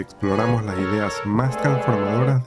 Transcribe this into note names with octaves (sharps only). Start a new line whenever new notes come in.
G#4 B4 C#5 G#5 F#6
A4 A#4 C#5
G#3 A3 B3 D4 G#4 A4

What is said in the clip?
exploramos las ideas más transformadoras